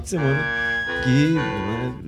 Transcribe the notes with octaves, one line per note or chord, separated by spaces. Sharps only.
A#2 D6 G#6
F2 B4
A2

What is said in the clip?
de semana que né,